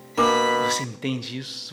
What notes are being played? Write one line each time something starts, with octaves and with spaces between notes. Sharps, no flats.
B2 A#3 D4 B5 D6 B6